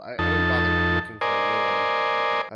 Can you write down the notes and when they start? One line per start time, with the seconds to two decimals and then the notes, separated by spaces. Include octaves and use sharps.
0.19 F2 D#4 A4 A5
1.21 A#4 C5 D5 D#5 G#5